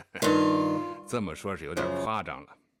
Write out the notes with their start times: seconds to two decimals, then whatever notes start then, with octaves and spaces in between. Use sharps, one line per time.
0.22 G2 D#3 F4
1.77 F#2 C#3 F3